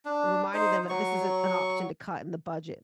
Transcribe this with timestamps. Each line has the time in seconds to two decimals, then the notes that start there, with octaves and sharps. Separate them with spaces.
0.05 D4
0.54 D#4 C5
0.89 F#3 C#6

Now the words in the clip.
reminding them that this isn't an option to cut in the budget.